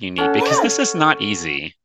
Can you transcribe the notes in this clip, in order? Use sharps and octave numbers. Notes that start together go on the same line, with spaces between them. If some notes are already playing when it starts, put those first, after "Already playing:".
C#4 A4 F#5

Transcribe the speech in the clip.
you need because Yeah. this is not easy